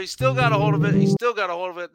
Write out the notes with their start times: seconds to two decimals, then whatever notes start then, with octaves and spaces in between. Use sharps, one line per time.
0.20 C3
0.41 D3
0.61 D#3
0.81 F3
0.94 G3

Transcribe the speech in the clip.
He's still got a hold of it. He's still got a hold of it.